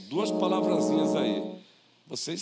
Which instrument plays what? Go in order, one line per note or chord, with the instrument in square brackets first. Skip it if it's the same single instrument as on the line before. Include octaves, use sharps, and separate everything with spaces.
[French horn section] F#3 G#3 A3 D#4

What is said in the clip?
duas palavrazinhas aí. Vocês